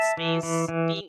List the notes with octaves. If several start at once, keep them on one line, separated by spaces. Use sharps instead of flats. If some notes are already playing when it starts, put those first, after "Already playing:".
Already playing: E5 A5
E3
E3
E3